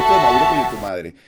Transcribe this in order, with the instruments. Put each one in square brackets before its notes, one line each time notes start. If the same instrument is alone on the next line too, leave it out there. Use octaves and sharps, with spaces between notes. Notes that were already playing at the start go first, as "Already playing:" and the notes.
Already playing: [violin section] F#4 A4 E5 A5